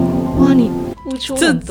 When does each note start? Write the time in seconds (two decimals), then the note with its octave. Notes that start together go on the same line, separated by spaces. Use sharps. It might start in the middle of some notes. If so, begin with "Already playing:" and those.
Already playing: G1 F2 C3 F3
0.13 G1
0.37 C3 F3